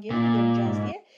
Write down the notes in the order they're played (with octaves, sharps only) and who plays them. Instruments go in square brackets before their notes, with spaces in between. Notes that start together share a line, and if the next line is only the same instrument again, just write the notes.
[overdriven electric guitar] A#2
G#2